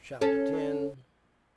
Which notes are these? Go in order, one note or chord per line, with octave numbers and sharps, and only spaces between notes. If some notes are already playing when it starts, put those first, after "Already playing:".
C#4 A4